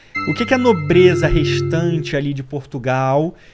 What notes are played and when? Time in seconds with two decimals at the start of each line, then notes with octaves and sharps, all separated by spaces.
0.15 G2 E6 C7
0.91 C#3 F4 G4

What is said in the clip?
O que, que a nobreza restante ali de Portugal,